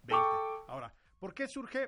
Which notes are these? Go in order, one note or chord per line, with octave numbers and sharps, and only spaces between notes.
A4 G5 C#6 D6